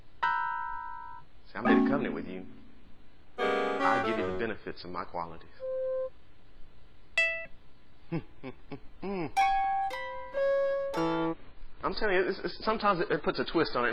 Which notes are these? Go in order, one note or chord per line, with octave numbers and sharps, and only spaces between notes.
A#5 B5 E6 F#6 G6
A3 B3 C#4 F#4
C#3 G3 G#3 A#3 B3
F#3 C#4 G4
A3
F#2
C5
E5
G5 G#5 C#6
C5 B5
C#5
E3 A4 F6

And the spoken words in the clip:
See, I made a covenant with you. I give you the benefits of my qualities. I'm telling you, it's, it's, sometimes it, it, puts a twist on it.